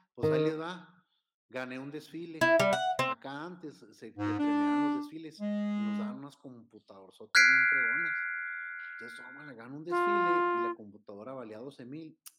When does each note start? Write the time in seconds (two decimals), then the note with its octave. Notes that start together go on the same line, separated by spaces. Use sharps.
0.23 D#3
2.41 E4
2.60 G3
2.73 F#5
2.99 C4
4.18 G#2
4.39 D4
5.40 G#3
7.35 F6 F#6 G#6 B6 C7 D7
9.90 F4